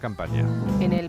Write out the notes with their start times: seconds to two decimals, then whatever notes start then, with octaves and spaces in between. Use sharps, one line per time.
0.23 A#2 E3 G#3 A3
0.60 D2 B2 D3 G3 A3 B3